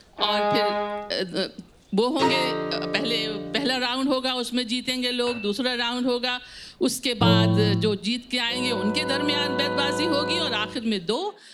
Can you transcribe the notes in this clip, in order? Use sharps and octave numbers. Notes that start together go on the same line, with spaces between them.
G#3
F2 D3 G4 D#5 A#5
E7
A2 F3 C#5
G#2 F#3 B4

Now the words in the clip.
और फिर वो होंगे पहले, पहला राउंड होगा, उसमें जीतेंगे लोग, दूसरा राउंड होगा, उसके बाद जो जीत के आएँगे, उनके दरमियान बैतबाजी होगी और आखिर में दो